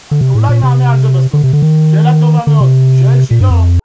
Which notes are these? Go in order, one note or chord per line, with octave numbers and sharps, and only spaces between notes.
D3
C3
A2
A#2
C3
D3
C3
D3
D#3
D3
C3
A#2
G2
F2